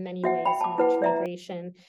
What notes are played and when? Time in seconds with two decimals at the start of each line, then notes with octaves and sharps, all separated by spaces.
0.24 F#4 E5 F#5
0.46 G5 B5
0.61 A5 D6
0.78 E4 B4 F#5
1.02 D5 E5 A#5